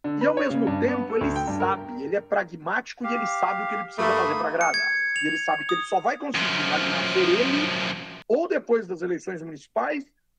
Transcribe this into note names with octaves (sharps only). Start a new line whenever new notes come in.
D3
B4
C#5
C#3
G2
B3
A4
D2
G5
G2
A#4
G4 F5
G2 A3 A#3 B5 D#6
C#7
G#6
F7
D#6
F#2 F3